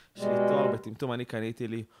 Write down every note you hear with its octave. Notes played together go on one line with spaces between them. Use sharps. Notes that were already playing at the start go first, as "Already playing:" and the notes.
B2 G3 G#3